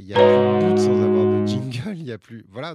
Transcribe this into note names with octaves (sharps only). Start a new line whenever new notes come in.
G#2 F#4 B4 C#5 D#5 A#5